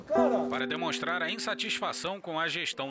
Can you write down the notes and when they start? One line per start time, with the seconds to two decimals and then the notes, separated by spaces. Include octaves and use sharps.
0.15 B3 G4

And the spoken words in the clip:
cara. para demonstrar a insatisfação com a gestão